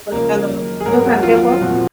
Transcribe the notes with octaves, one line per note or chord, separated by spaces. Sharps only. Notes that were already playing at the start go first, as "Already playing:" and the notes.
C#3 F3 G#3 A#3 C#4 A#4
F#2 D#3 A#3
G#4
G#2 F#3 A#3 C#4 A#4
F#4
F2 D#3 F#3 F4
A#2 F3 C4 F#4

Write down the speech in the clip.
colocando los, los anteojos,